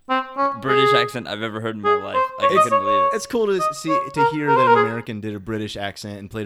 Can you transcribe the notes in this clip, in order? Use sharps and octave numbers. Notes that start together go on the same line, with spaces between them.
C4
C#4
G#4
G#4
C5
C#5
D#5
C#5
C#5
D#5
C#5
A#4
A#4
C5
A#4
G#4